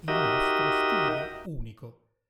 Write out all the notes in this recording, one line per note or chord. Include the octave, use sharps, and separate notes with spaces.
D#4 F#4 G4 A#4 D#5 E5